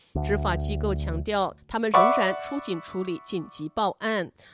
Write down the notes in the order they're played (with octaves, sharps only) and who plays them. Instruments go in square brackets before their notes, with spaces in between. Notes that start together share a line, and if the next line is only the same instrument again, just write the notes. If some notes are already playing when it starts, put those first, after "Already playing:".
[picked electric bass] D2
[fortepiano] D5 E5 F#5 B5 C#6 D6